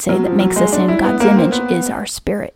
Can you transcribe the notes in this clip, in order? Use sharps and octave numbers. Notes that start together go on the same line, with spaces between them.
F#3
F3
F#3
G#3
D4
E4
B3
A#3
C4
B3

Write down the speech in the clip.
say, that makes us in God's image is our spirit.